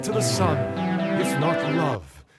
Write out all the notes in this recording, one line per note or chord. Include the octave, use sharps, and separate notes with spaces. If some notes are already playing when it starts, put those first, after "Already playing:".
Already playing: C3 B3
B2 E4
A2
G2 C3
E4
E3 F#3
G3 E4
B3 C4
D4 E4
C3 C4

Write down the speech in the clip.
to the sun, if not love,